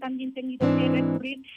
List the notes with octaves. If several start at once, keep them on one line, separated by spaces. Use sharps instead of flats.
G#2 E3 B3 C4 D4